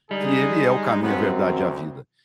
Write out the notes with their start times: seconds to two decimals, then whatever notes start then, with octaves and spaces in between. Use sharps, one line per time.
0.11 D3 G3 G#3 D#4 G#4
1.03 F#2 C#3 G#3 B3 C4
1.45 D2